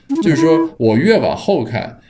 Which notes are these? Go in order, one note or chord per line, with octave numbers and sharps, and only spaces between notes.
C#4
E4
G#3
D3
E4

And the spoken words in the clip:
就是说我越往后看。